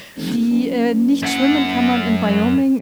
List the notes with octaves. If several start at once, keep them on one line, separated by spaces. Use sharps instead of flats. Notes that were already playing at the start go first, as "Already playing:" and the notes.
F1
F#1
F#2 F#5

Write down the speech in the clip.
Die äh, nicht schwimmen kann man in Wyoming.